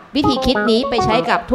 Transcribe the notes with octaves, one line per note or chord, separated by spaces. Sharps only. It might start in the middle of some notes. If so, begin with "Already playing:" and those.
G#4
C4
G#3
E5
C#5
F#4
E3
F5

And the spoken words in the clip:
วิธีคิดนี้ไปใช้กับ